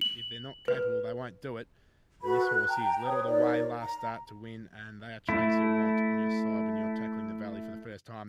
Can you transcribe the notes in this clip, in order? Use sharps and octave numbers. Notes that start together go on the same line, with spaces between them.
F#7
B4
F#4 A4 B4 B5
F#6
G5 A5 A#5
B4 C#5 D#6
D#4 A#4 C#5 D5
A#5
A3 E4